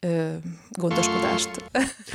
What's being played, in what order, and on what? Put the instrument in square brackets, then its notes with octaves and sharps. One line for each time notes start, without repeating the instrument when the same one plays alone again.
[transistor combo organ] F#2 A3 F4 C6 C#6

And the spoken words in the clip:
gondoskodást